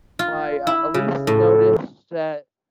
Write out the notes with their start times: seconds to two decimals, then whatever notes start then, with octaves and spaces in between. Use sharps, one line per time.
0.19 F4
0.67 E4
0.94 C#3
1.27 A2